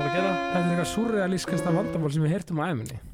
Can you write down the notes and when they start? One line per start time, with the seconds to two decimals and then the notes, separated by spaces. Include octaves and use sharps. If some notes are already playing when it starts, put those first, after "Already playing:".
Already playing: F4
0.17 C#4
0.61 C4
1.47 E3 C#5
1.58 F3
1.69 E3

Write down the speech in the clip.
var að gera. Þetta er eitthvað surrealískasta vandamál sem við heyrtum á æminni